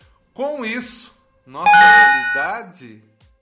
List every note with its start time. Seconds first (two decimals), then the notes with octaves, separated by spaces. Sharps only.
1.66 G#5
1.73 F#6
1.81 A#6